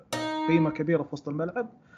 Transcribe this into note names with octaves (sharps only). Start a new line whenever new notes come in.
D#4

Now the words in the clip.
قيمة كبيرة في وسط الملعب